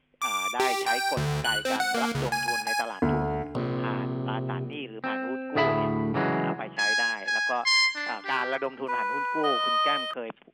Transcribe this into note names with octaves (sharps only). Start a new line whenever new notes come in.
D6
G4
G5
D2
F#6
C4
F#5
A#3
C#2
G#5
G#5
G#5
D2
A#1 C3
C4
D2 A2 G#4 E5 A#5 B5
C#3 E3 F#3 G#3
G#5
G#5
C6
D4
G4
B4
D#5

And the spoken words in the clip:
ได้ใช้กลไกการระดมทุนในตลาดทุนผ่านตราสารหนี้หรือผ่านหุ้นกู้เนี่ยนะเอาไปใช้ได้ แล้วก็อ่าการระดมทุนผ่านหุ้นกู้ คุณแก้มเคย